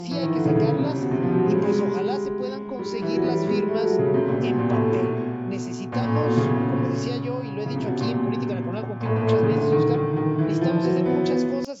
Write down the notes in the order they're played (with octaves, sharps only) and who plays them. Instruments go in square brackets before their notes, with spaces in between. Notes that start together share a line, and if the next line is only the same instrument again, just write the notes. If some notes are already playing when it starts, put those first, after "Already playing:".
Already playing: [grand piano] F3
E3
D#3
D3
C#3
C#3
C3
B2
C3
F3
F#3
G#3
G3
G#3
G3
E3
F#3
G3
G#3
A3
F#3
C#3
C3
A#2
B2
A#2
A2
B2
A#2
A2
A#2
B2
C#3
C#3
C3
B2
A#2
A#2
A2
A2
A#2
C#3
D3
D#3
D#3
D#3
E3
F3
F#3
B3
B3